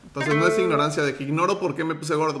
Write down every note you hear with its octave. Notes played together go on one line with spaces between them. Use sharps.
D#4
F4
A3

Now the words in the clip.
Entonces no es ignorancia de que ignoro por qué me puse gordo.